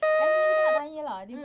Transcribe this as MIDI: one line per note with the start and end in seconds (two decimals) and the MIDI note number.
0.03 0.78 75